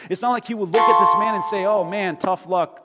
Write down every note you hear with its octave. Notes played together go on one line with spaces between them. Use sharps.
F4 A4 C6 C#6